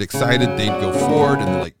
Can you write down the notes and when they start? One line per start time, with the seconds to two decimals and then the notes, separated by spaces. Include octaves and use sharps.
0.14 C#3
0.40 F#3
0.67 F#3 D4 F#4
0.94 C#3 C#4
1.01 B3
1.09 A#3
1.17 C#3 B3
1.46 F#3